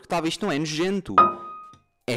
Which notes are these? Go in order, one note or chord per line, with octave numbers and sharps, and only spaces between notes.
D#6